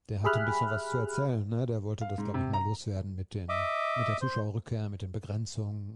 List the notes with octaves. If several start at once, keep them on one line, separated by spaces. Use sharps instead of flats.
G4 G#4 E5 B5 F6 F#6
F5
G#2
C3
A#5
D#5 E5 D6
C5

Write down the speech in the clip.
Der hatte ein bisschen was zu erzählen, ne? Der wollte das, glaube ich, mal loswerden mit den, mit der Zuschauerrückkehr, mit den Begrenzungen